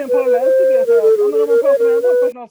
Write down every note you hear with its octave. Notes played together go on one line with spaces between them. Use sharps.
B4
B4
C5
A#4
A4
G#4
A4
A#4
C#5
A#4
B4